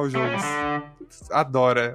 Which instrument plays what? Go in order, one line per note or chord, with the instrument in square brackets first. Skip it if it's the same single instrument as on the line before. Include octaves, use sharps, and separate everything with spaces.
[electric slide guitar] A3
C#4
G3
D3